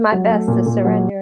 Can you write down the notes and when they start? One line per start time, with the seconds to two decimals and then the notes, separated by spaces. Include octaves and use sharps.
0.12 F#3
0.30 A3
0.48 A#2
0.66 A#2
0.85 F#3